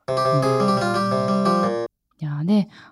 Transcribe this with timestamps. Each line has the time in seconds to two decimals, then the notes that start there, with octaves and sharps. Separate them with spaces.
0.08 C3
0.17 G4
0.25 C3
0.43 C3 G#4
0.60 G3
0.68 G4
0.77 G3 F4
0.94 G3 G4
1.12 C3
1.28 G3
1.45 F3 G4
1.63 A#2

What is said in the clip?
うん。いや、で、